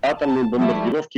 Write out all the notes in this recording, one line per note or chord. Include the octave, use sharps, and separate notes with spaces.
A5
F3 G3 A3 E4